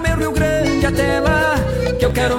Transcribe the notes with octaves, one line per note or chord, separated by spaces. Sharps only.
A4
E4
F4
B4
E5
D5
C5
B4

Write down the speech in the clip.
meu Rio Grande até lá Que eu quero